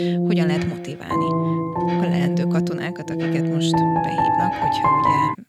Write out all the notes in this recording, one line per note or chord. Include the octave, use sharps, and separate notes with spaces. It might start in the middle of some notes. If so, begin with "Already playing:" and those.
Already playing: F3
E3 C6
F3 A5
E3
A5
G#5
A5
G#5
A5
C6
B5